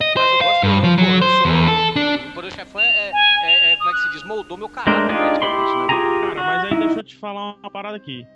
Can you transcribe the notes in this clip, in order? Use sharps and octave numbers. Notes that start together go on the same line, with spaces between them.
D#5
C5
F5
G2
F3
F#3
C5
E2
A4
D4
F7
G#5
F7
D#6
F#6
G#3 A3 D4 A#4 C5
D4 D#4 F4 G4 G#4
E4 G4 B5 C6
F4 G4 G#4 G#5 A#5
F#4
D#4 E4